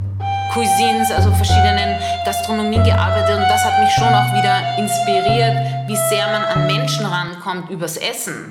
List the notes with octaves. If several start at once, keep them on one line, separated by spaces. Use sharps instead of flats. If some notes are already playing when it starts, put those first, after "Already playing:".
Already playing: G2
G5
A2
G#2
G2
F#2
F#2
F2
F2 F#5
F5
F#2 E5
E5
F#5
G5
C3
B2 F#5
F#5
F5
C3
E5
D3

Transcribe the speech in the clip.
Cuisines, also verschiedenen Gastronomien gearbeitet und das hat mich schon auch wieder inspiriert, wie sehr man an Menschen rankommt übers Essen.